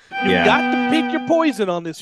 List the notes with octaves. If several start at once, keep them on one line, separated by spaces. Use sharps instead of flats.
B3 G5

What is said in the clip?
You've Yeah. got to pick your poison on this.